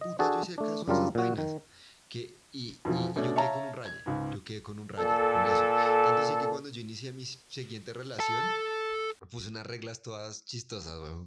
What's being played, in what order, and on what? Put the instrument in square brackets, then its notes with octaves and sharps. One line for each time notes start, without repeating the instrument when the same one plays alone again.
[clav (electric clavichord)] D#5
D4 F#4 G#4 A4 A5
A3 D4
F#2 C#3 G3 D4 F4 A#4
A#2 F#4
D#3
[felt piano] F2 B2 E3 F3
B2 A3 C#4 D4
C#5 E5 F5 A5 A#5
G#6
C#2 G#2
[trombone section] A#2 A4
[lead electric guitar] A4 A5